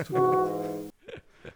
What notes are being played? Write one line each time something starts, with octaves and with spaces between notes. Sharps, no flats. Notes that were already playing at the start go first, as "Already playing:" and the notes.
G#2 E3 F#4